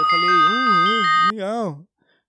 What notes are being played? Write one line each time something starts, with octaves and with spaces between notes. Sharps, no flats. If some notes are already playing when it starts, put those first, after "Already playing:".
Already playing: D#6
C7
G6
D#6
D#6
G7
A#6